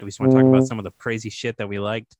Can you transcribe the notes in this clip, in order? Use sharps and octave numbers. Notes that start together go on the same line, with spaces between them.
C3